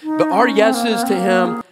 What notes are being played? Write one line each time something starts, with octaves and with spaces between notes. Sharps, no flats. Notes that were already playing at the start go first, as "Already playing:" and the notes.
D#4
C#4
C4
A#3
A#3
C4
A#3
G#4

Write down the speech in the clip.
But our yeses to him